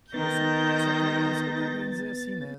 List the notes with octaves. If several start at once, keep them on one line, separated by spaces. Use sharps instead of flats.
D#3 B3 D#4 G6 A6 A#6